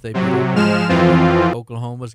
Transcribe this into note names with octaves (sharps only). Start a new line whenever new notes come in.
C3 F#3
F3 G#3 F6 E7
F2 E3 F3 C4 F4